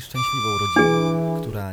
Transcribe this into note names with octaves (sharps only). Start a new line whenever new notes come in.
D6
E3 D4 G#4